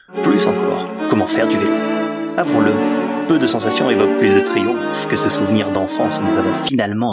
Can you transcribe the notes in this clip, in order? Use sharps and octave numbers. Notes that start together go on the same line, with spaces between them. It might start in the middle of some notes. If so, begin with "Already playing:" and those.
F#3 A3 C#4 G#4
D#4
E3 A3 D4 E4
D3 F#3 A#3 C#4 D4
D4
D4
E4
G3 A#3 D4 F#4
G4
G4
F4
D#3 G#3 C#4 D#4
D#4
D4
D4
D#3 F#3 A3 C4 D#4
E4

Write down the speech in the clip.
plus encore, comment faire du vélo. Avouons-le, peu de sensations évoquent plus de triomphe que ce souvenir d'enfance où nous avons finalement